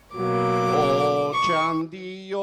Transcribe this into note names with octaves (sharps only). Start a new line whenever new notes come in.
B2 F#3 A#3 D6
C#6